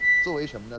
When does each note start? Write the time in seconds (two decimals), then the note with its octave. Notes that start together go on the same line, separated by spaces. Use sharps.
0.01 B6